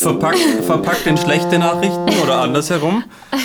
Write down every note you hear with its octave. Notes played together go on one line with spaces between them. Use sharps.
F2
G2
A#2
A2
F2
G2
F3
D#3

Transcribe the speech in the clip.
Verpackt, verpackt in schlechte Nachrichten oder andersherum.